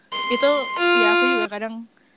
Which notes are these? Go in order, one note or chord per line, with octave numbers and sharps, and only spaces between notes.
C6
F4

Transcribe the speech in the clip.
Itu ya aku juga kadang